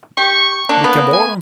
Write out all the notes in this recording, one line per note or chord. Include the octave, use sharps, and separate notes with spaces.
G4 C#6
A#3 D4
B3
G#5